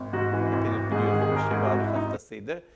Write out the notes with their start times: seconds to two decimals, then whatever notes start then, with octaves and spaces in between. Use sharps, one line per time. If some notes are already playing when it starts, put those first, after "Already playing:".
Already playing: G#1
0.13 G#2 F#4
0.33 E3
0.53 G#1
0.71 G#1
0.92 G#2 G#4
1.06 G#4
1.12 D#3
1.22 G#4
1.31 G#1
1.36 A#4
1.51 G#2 G#4
1.66 G#1 F#4
1.81 E4
1.90 G#1
1.95 D#4